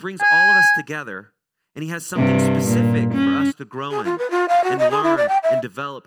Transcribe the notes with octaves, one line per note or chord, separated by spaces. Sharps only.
G#5
G2 C3
A#2
C#4
G#4
F4
B4
F4
F5
F#4
D#5
G#4
E4
D5
G5
E5